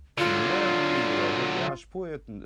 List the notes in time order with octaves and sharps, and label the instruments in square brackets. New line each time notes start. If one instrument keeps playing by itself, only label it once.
[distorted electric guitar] D3 F#3 [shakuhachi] F4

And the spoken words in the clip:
Мер нидва возле ашпоет